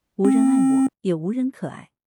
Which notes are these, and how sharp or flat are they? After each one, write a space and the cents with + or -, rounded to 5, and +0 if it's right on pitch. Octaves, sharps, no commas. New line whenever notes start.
C4 +30